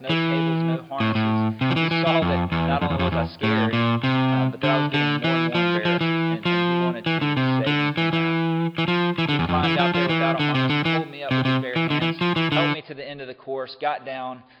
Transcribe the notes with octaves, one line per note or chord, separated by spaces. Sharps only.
E3
A2
A2
C3
F3
E3
E3
E3
F2
E2
F2
E2
F2
E2
A2
A#2
C3
D3
D3
E3
F3
F3
E3
F3
E3
D3
C3
D3
E3
E3
E3
F3
E3
D3
E2
F2
E3
F3
F3
E3
D3
C3
D3
E3
C3
C3
E3
D3
E3
F3
E3
D3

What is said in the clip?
No cables, no harnesses. He saw that not only was I scared, um, but that I was getting more and more embarrassed, and, and he wanted to save me from that. He climbed out there without a harness, pulled me up with his bare hands, helped me to the end of the course, got down.